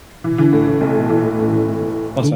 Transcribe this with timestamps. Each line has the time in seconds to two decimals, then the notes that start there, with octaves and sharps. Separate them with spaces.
0.24 E3
0.38 E3
0.52 A2
0.67 E3
0.81 B1
0.95 A2
1.10 E3
1.24 A2
1.39 A2
1.53 E3